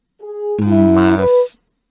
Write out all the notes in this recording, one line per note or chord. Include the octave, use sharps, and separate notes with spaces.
G#4
E4
B4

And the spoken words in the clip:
más